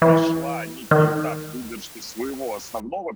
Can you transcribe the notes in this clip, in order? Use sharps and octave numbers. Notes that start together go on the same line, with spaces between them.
E3
D#3